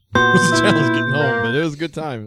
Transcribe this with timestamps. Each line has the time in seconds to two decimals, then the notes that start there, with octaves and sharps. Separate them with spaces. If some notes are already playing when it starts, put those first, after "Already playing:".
0.15 A#2 B3 F#4 C6 G6
0.51 E4
1.18 A#3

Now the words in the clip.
it was a challenge getting home, but it was a good time.